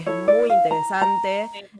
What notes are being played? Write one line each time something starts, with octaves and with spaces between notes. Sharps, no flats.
E4 A4 C#5
D5
F5
A#5
A#5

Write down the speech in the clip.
es muy interesante.